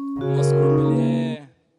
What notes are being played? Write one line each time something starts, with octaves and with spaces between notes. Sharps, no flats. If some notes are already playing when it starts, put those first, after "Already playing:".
Already playing: C#4
C#3 F#4
A#4
A#4
C#4
D#4
A#3